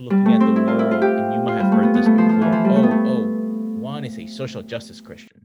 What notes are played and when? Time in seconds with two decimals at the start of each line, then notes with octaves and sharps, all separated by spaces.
0.10 G3
0.26 A3
0.40 C4
0.56 E4
0.68 F4
0.79 E4
0.91 F4
1.02 G4
1.48 F4
1.60 G3
1.72 A3
1.83 B3
1.95 B3
2.06 A3
2.18 F3
2.29 F3
2.41 E3
2.52 F3
2.65 G3
2.76 A3
2.83 B3
2.91 A3